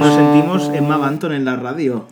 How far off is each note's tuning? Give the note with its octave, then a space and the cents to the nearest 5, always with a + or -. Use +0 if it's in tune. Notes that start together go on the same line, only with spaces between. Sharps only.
D3 +5
D3 -5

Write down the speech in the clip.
Nos sentimos Emma Banton en la radio.